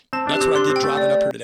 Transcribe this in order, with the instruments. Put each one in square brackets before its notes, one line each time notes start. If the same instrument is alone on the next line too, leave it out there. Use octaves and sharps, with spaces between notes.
[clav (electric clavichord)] C4 [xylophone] A5
[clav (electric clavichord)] D4
[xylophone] G4
[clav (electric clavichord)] C4
[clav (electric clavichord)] D4 [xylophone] C6
[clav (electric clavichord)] C4
[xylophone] G5
[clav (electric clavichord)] A3
[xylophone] D5